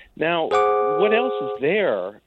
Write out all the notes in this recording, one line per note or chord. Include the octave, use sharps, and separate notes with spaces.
G#4 C5 F#5 D6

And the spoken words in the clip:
Now, what else is there?